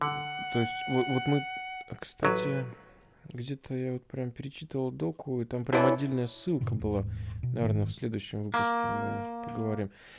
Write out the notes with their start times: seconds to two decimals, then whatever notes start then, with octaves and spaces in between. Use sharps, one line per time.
0.01 D3 F#5
2.23 A1 F#3 B4
5.73 B2 D3 E3 E4 C#5
6.61 G2 A#2 C#3
6.80 D#1 G#2
7.43 B2
7.61 F#1 G#2 D#3
8.54 A#3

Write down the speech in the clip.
то есть вот, вот мы, кстати, где-то я вот прям перечитывал доку, и там прям отдельная ссылка была. Наверное, в следующем выпуске мы поговорим.